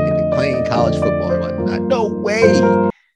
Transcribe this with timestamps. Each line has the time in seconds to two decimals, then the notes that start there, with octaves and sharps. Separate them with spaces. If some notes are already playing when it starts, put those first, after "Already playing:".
Already playing: F2 D3 A3 D#5
0.11 D#5
0.32 D5
0.53 D#5
0.73 F2 D3 A3 D5
1.02 D5
1.29 C5
1.58 G2 F3 A#3
2.41 G2 F3 A#3 C5
2.63 A#4